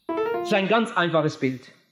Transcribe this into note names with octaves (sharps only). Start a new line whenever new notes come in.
E4
A4
A#4
F4